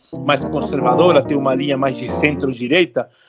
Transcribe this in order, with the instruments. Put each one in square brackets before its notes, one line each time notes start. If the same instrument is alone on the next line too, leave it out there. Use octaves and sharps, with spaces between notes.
[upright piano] C3 E3
[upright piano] D#2 [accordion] G3 A3
[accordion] G#3 A#3
[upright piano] C#3 F#3
[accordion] D#3 F3
[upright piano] A#2
F#3 A#3 D#4
F3
A#3 D4
[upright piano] F2 [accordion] E3 F#3
[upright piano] C#3 F#3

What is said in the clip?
mais conservadora, tem uma linha mais de centro-direita.